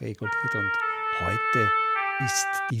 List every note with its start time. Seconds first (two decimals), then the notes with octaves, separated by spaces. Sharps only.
0.25 A#4
0.81 A4
1.96 G4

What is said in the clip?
reguliert und heute ist die